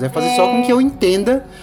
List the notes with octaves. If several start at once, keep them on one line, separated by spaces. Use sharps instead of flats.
B3